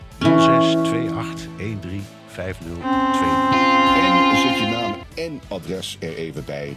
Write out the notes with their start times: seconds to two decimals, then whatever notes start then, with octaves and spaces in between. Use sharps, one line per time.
0.21 E3 C#4
2.83 C4 C#4
3.52 F4